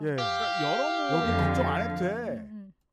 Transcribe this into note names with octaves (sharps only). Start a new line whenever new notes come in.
G4 F5
F2 D3